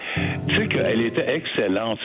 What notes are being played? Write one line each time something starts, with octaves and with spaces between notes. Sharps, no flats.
G1 F2 C3
G1 F2 D3 F#3
B2 G#3 C4